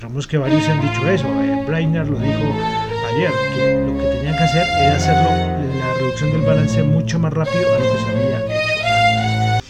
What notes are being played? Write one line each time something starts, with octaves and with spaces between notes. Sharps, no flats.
A1 A2 D#4
F4
C#4
A1 A2
D#4
A4
A#4
C#2 C#3 C5
C#5
F5
F2 C3 D#3
F#5
C5
A#1 A2
C#5
A#1 A2 C#5
C5
C#5
D#5
A1 A2 F5
F#5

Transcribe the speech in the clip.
Vemos que varios se han dicho eso. Eh, Brainer lo dijo ayer, que lo que tenían que hacer era hacerlo la reducción del balance mucho más rápido a lo que se había hecho antes.